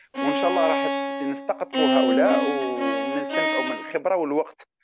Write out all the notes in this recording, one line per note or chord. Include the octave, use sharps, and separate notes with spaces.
C#4
C4
C#4
C#4
D#4